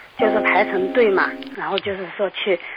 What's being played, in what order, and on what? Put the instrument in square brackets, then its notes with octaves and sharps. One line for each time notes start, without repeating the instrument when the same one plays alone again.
[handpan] C4 [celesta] F4 G#4 C5 D#5 G5
[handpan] C#4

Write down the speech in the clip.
就是排成队嘛，然后就是说去